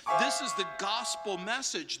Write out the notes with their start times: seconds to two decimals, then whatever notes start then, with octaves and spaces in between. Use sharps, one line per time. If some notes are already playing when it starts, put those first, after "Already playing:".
0.06 C5 E5 F5 G#5 C#6 D6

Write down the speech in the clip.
This is the gospel message.